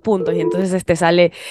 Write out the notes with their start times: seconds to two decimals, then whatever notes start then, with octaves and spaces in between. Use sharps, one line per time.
0.20 A#4
0.26 A4
0.41 F4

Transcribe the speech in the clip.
puntos, y entonces te sale,